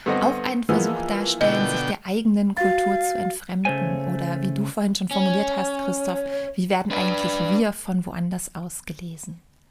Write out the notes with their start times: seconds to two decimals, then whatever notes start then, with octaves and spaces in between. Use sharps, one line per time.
0.06 G2 D3 B3 C4 D#5
0.69 E3 F3 G#3 A#3 B3
1.41 B2 D3 D#5 G5
2.57 F#4 F5 A6
3.65 C#3 A3 C5 C#5 G#5
5.11 C#4
6.91 D4 B4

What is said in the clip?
auch einen Versuch darstellen, sich der eigenen Kultur zu entfremden. Oder wie du vorhin schon formuliert hast, Christoph, wie werden eigentlich wir von woanders aus gelesen?